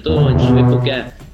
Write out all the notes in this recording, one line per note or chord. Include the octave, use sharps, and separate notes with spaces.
E2
D3
C3
E2
B2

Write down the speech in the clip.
todo en su época